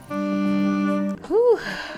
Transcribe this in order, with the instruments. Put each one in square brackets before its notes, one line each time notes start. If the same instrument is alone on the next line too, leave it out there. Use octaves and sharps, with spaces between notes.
[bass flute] G3 [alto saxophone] D4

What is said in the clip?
Whew.